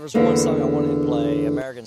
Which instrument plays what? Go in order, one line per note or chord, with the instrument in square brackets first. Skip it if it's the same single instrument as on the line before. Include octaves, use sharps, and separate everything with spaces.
[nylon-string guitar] E2 D3 A#3 B3